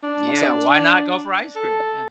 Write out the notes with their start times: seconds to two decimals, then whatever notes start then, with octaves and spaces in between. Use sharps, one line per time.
0.03 D4
1.55 A4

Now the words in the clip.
Yeah. Why not go for ice cream? Yeah.